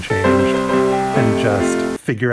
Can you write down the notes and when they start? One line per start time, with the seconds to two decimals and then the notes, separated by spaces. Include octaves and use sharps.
0.10 A4
0.24 C2 C3 G3 C5
0.39 C5
0.54 C5
0.69 C2 C3 G3 C5
0.92 G4
1.14 F2 C3 A3
1.59 F2 C3 A3 F4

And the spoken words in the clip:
changed and just figure